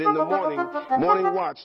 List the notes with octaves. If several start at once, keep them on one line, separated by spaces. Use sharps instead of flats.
G#4
D#4
D4
D#4
F4
D4
C4
G#4
G4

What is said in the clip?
in the morning, morning watch,